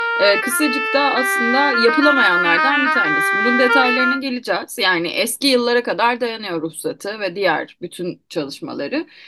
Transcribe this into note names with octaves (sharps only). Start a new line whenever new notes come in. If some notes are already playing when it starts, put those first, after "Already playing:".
Already playing: A#4
A4
G4
F4
A4
G4
F4
D#4
F4
F4
F4
D4
D#4
D4
D#4
F4
G4
A#4
A4
F4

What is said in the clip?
E, Kısacık'ta aslında yapılamayanlardan bir tanesi. Bunun detaylarına geleceğiz. Yani eski yıllara kadar dayanıyor ruhsatı ve diğer bütün çalışmaları.